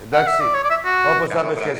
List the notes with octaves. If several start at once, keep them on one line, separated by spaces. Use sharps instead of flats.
F#5
E5
D5
C#5
D5
E5
F#4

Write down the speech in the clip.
Εντάξει. Όπως θα Καλό πες και βράδυ.